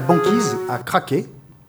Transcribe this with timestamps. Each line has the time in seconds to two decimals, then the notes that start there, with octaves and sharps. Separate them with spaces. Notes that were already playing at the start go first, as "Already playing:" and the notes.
Already playing: F3 F4
0.10 G#4
0.26 F#3 F#4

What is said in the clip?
banquise a craqué.